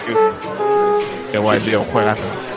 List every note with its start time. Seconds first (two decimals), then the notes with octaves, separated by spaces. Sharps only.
0.14 A4
0.59 G#4
1.93 G#4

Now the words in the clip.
qué- qué guay, tío, un juegazo.